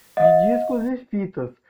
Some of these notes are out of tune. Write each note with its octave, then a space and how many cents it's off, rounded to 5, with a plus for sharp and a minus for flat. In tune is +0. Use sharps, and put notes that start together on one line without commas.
D#5 +20 F#5 -45